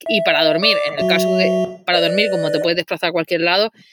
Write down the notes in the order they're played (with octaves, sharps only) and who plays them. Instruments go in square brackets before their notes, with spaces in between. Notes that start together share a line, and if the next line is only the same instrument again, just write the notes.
[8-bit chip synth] E5
D5 D6
F#3 F#4 E5
B4 D5 D#5